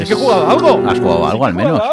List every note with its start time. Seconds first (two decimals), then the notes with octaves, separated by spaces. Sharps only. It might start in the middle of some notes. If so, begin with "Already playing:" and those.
Already playing: G3
0.10 B2 F#4 G#4
0.29 G3 G4 A4
0.41 F#4
0.47 B2
0.54 F4
0.65 G3 F#4
0.77 F4
0.84 B2 F#4
1.02 G3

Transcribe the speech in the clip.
sí que he jugado algo. Has jugado Sí algo al he jugado menos.